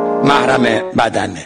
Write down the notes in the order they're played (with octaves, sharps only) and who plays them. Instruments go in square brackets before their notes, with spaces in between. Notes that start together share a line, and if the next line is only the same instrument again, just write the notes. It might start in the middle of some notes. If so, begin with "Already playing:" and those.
Already playing: [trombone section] F3 A#3 D4 F4 [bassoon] G#3
[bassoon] F#3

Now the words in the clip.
محرم بدنه.